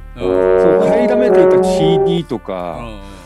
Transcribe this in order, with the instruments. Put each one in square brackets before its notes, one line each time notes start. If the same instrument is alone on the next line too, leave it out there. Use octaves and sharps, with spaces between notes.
[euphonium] F#2
G#3
F#3
G4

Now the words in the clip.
うんうん。そう買いだめていた CD とうか、んうん。